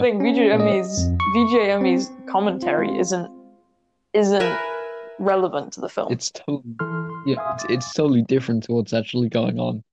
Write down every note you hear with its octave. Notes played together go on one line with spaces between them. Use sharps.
C#4
D#5
F2
C#6
C4
C4
F4
G#3
C4
A#4 B4 E5 G#5
E3 A4 C6 F6
C6
E5 F5 G#5 C6 D#6
D6 A6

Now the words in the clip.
thing, VJ Emmy's VJ Emmy's commentary isn't isn't relevant to the film. It's totally yeah, it's it's totally different to what's actually going on.